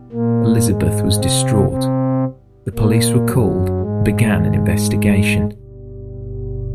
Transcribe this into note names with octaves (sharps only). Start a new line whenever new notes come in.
A#2 A#3
G#2 G#3
C3 C4
C3 C4
A#2 A#3
F#2 F#3
G#2 G#3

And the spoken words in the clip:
Elizabeth was distraught. The police were called and began an investigation.